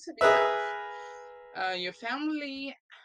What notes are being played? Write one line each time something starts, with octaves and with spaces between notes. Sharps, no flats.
G#4 A#4 B4 E5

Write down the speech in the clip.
to be tough uh, your family